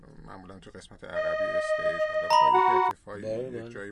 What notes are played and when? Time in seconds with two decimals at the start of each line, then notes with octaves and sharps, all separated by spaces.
1.14 D#5
2.30 A#5 B5
2.53 F#4 F#5